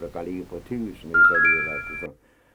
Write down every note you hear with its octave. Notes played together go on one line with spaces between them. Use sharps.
F6
E6
G#6
D7